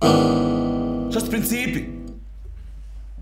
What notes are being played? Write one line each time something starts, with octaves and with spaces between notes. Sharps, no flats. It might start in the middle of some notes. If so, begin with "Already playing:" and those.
E2 G#2 D#3 B3 C#4 D4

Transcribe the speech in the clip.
Šta su principi?